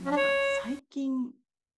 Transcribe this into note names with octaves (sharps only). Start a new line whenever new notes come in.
C#4
D4
C#5